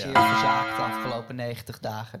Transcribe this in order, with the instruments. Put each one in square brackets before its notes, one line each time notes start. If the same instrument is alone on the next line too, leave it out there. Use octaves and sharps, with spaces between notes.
[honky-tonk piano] A2 F5 B5